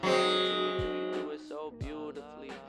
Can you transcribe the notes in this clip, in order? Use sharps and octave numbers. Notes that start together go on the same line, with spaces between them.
F#3 G#3 C4